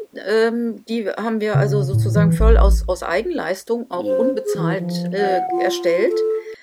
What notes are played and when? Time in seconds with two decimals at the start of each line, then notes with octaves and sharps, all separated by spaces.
1.54 C#3
1.93 A2
2.16 E3
2.39 A1
4.05 C5
4.45 G#4
4.57 E3
4.78 F3
5.19 F#5
5.51 F4
6.09 A4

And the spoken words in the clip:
Ja. Ähm, die haben wir also sozusagen voll aus, aus Eigenleistung, auch mhm. unbezahlt äh, erstellt.